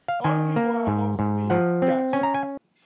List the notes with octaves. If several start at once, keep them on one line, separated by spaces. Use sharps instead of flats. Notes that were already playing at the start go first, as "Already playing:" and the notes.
F5
D#3 G#5
A#3
G#2
G#2
F3 F#5
C4
C#4 G#5
A#5
G#5